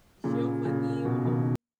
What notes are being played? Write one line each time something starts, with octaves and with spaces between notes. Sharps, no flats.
A#2 C#3
A#2 C#3
B2
B2 D#3